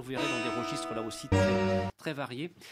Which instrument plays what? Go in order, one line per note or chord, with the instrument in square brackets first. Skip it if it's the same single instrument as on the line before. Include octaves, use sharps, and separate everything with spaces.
[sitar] B3 D#4 E4
[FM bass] G2 [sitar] F#3 A#3 A#4